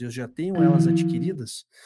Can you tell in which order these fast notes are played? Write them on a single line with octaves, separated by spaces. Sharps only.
F3 E4 D#3